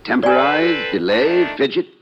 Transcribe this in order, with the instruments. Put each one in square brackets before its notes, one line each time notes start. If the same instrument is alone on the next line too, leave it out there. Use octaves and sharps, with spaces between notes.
[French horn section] C4 A4 B4 [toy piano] D5 G#5
[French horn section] D#3 A3 D4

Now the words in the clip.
temporize, delay, fidget,